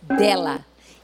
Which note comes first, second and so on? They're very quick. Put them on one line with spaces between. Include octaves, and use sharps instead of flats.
C#4 D4 A#4